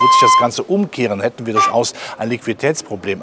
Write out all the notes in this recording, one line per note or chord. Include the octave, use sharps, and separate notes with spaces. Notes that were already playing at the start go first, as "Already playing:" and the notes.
Already playing: C6
D6